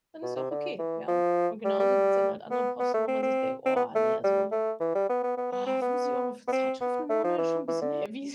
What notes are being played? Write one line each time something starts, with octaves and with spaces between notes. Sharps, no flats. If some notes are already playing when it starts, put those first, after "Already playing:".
B2
C3
D3
E3
F3
G3
G3
B3
B3
A3
C4
C4
C4
B3
A3
G3
A3
E3
G3
B3
B3
B3
B3
C4
B3
B3
C4
B3
A3
F3
E3
E3
D3